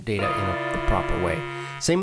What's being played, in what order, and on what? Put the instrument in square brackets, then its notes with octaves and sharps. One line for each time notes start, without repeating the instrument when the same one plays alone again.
[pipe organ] C#3 [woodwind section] E4 D5 [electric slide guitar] F4 [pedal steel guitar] A#4 D#6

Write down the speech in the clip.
data in a, the proper way. Same